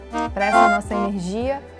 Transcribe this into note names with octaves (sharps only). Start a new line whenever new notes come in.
A#3 D#4
G5
A3 C4 F4 F5
A#3 F4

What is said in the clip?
para essa nossa energia,